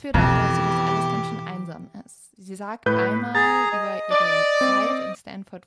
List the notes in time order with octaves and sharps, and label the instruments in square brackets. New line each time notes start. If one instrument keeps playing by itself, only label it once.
[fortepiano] F2 [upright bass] B2 [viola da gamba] E3 G4
[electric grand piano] A2 B4 G6
[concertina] G#4 A#5 [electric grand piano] A6
[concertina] D#5
[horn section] D5
[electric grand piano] C4